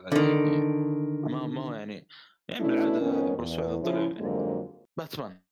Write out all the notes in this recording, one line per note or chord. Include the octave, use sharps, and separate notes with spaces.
D3 D#3
B2 A3 C#4 D4 E4
F2 D#3 B3 C#4
E2
C#3 F3 E4
F2 G#2 D3 F#3 G#3 A#3